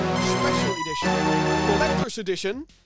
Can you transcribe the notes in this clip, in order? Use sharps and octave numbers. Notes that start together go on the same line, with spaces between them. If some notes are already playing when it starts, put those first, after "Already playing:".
Already playing: E2 B2 F#3
C6
B5
D#2 D#3 F#3 A5
A5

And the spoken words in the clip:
Special Edition, Collector's Edition